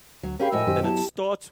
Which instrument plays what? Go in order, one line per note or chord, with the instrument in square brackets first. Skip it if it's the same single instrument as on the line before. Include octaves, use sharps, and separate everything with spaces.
[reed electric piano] D2 [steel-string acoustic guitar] F#3
[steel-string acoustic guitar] C#4 G4 G#4 [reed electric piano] A#4 G5 B5 [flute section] F5
[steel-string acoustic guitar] F2 A2 F#4 [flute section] D#5 G#5 E6
[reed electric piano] F#2 D#3 C5 [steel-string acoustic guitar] G4
[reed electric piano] F#3 B3 E4 [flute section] A5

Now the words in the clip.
And it starts